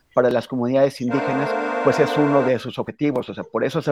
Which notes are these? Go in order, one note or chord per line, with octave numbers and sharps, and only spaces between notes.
A3 B3 D4 A#4 C5 F5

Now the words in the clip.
para las comunidades indígenas, pues es uno de sus objetivos, o sea, por eso se